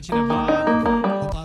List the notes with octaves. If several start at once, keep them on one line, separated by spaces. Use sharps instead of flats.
A#3
D#3
D#4
A#3
A#3
G3